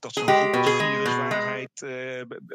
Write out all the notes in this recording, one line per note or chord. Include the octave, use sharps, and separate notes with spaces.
G#4
G#3 G4
B2
G#4
G#3
B2
G#3